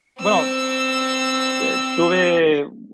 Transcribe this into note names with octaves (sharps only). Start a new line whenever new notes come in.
C4 E6